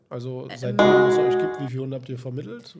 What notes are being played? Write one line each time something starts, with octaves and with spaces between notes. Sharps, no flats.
G#3 F#4